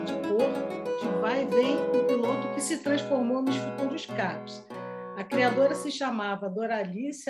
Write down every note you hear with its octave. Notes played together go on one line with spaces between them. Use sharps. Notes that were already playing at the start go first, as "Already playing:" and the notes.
Already playing: F#2 E3 G#3
C#4
E4
F#2 E3 G#3 G#4
C#4
F#4
B4
F#2 E3 G#3
B4
F#2 E3 G#3 C#5
B4
B4
C#5
B2 G#3 C#5
B2 G#3
B2 G#3 F#4
C#4
B2 G#3
B2 F#3
B2 F#3 C#4
F#4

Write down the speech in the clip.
de Porto, de vai e vem, um piloto que se transformou nos futuros CAPs. A criadora se chamava Doralice